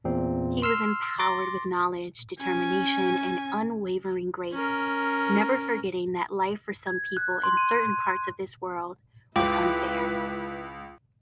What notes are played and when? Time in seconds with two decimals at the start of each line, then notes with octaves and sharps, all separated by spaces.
0.04 E2 A#2 C4
0.62 C6 E6 F6 C7
1.19 C6 D6 A6 A#6
2.39 C#4 G#5
4.52 C#4 A#4
6.87 G#6
7.17 F#6
7.43 C6
7.57 D#7
9.36 C#2 E4 F4 B4 G5 D6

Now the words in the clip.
He was empowered with knowledge, determination, and unwavering grace never forgetting that life for some people in certain parts of this world was unfair.